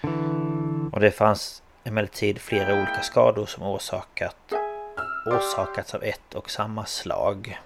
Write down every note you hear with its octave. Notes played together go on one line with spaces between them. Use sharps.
D3 E3
G#3 A#3 E4 E5 G5
G#4 E5 G#5
E6 F6
G4 D5 C6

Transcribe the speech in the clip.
Och det fanns emellertid flera olika skador som orsakat, orsakats av ett och samma slag.